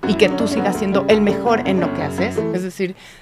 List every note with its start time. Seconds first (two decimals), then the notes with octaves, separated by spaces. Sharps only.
0.03 F#2 F#4
0.12 E4
0.21 D3 F#3 D4
0.31 C#4
0.40 F#2 D4
0.51 C#4
0.57 D3 F#3 B3
0.74 D2
0.92 C#3 G3
1.10 D2 A3
1.28 C#3 G3 A3
1.46 G1 B3
1.65 F#2 C#3
1.77 D4
1.82 G1 C#4
2.01 F#2 C#3
2.18 F#2
2.36 E3 A3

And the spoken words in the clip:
y que tú sigas siendo el mejor en lo que haces. Es decir,